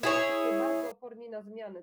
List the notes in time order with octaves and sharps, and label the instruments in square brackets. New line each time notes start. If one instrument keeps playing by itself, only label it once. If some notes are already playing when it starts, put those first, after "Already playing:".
[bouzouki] E4 G#4 C#5